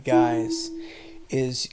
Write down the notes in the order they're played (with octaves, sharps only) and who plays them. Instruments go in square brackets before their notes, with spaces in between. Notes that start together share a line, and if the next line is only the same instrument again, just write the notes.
[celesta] E4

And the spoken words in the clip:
guys is